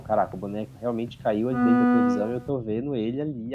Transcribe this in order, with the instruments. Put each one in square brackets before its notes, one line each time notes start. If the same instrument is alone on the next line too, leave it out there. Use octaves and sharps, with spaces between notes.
[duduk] B3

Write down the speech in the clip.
Caraca, o boneco realmente caiu ali dentro da televisão e eu tô vendo ele ali